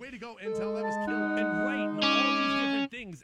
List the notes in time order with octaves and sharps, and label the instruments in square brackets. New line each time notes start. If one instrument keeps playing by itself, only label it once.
[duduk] G#3 [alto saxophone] A4
[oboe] A5
[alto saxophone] D#4 [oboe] F#5
[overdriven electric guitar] C#4 [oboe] D6